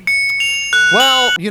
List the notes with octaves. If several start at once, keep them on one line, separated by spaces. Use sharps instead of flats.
C#7
F7
F#6
F#7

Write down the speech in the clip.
you? Well, you